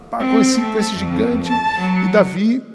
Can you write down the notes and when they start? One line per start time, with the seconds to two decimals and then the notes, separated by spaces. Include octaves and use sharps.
0.18 C4
0.58 A3
0.97 F2
1.47 A5
1.78 F#3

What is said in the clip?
pá, com, esse, com esse gigante. E Davi,